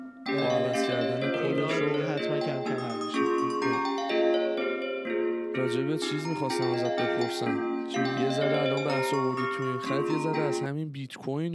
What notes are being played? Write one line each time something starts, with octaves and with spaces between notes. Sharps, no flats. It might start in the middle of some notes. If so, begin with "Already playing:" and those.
Already playing: C4
A#3 C#4 G4 G5
D#5
F5
A#3 C#4 G4 F5
D#5
C#5
D#5
A#3 C#4 F4 C5
A#4
A#4
A#4
C4 D#4 G#4 C5
C#5
A#3 F4 G#4 D#5
G5
A#3 D#4 G4 G#5
D#6
D#6
D#6
A#3 C#4 F4 G#4 C#6
C6
C#6
C#6
C#4 G4 A#5
G#5
G5
F5
A#3 F4 G#4 D#5
C#5
C4 G4 C5
C5
A#3 F4 G#4
C4 F4 G#4
C4 D#4 G4 G#5
A#5
C4 F4 G#4 G5
G5
D#5
F5
C4 F4 G#4 G5
G5
A#3 C#4 F4
A#3 C#4 G4 F5
G5
F5
D#5
C4 G4 C#5
C5
C5
G#5
C4 G4 A#5
C#6
C4 G4 D#6
C#6
A#3 C#4 F4 G#4 C6
A#5
A#3 F4 G#4 G5